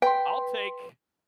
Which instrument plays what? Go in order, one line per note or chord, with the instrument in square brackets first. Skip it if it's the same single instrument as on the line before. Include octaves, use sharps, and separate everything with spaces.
[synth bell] B4 C6 [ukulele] G5